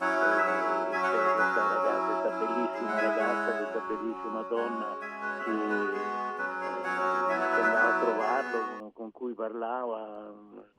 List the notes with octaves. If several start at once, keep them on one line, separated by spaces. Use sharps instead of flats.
F#3 C#4 E4 C#5 F#5
B4
C#5
E5
F#3 C#4 E4 C#5 F#5
F#3 C#4 F#4 E5 G#5
C#5 F#5
E5
G#4 C#5
F#3 C#4 F#4 B4
F#4
F#3 C#4 E4
F#3 C#4 E4
G#3 E4 G#4
F#5
E5 G#5
G#3 E4 C#5 F#5
F#3 C#4 F#4
F#3 C#4 F#4
G#3 C#4 F#4 C#5 F#5
G#3 C#4 F#4 E5 G#5
B4
C#5
E5
G#3 B3 F#4 C#5 F#5
F#4 B4
F#4
G#3 B3 F#4 G#4
F#3 C#4 F#4 B4
G#4 C#5
F#3 C#4 F#4 C#5 F#5
F#3 B3 E4 E5 G#5
C#5 F#5
B4 E5
B4 E5
F#3 B3 E4 F#4 B4
B3 F#4 G#4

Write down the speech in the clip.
eh, c'era questa, raga- questa bellissima ragazza, questa bellissima donna che, eh, che andava a trovarlo, con, con cui parlava,